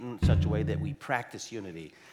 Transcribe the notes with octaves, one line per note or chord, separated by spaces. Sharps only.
F2 D3